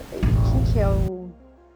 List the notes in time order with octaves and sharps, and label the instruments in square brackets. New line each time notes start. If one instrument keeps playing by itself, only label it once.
[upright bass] E1 A1